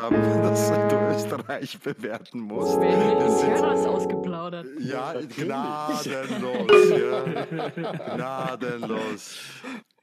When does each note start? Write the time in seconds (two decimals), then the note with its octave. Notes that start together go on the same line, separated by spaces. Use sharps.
0.11 A2 G#3 D#5
2.56 A1 F#2 F#3 B3 G#4 A4
6.69 F#4 G#4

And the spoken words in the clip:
haben, dass du Österreich bewerten musst. Werden mir Wir sind- Internas ausgeplaudert. Ja, gnadenlos, ja. Gnadenlos.